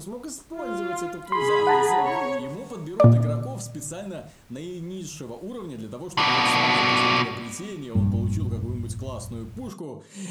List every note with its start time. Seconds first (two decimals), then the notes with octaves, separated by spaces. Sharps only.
0.57 F4
1.32 G#4 B5 C6
1.67 F#5 A5 A#5
2.04 C#5
3.00 A#2 D5
6.18 B2 D4
7.95 F1 A#1 G2